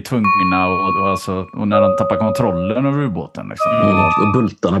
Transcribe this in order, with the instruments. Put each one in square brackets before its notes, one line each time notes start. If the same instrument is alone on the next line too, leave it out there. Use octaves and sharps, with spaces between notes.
[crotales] C#6
[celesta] C#5 D#6
[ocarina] D#5 [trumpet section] D6 D#6
[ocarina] A5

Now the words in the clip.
tvungna och, och, alltså, och när de tappar kontrollen över ubåten. Liksom. Mm. Och, Och bultarna